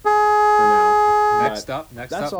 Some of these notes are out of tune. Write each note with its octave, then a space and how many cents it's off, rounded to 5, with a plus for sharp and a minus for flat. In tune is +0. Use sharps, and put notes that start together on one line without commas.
G#4 +20